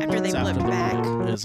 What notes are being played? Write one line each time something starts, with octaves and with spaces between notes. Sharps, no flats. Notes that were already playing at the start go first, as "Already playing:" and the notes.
Already playing: D#4
F#3
F#2
F4
A#2 F#4
F4
F#4
A#2
A4
A#4
F#3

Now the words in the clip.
After months after the back. blip is